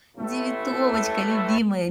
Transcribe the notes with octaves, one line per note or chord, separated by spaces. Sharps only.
A1 A2 A3 E4 A4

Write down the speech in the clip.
Девятовочка, любимая.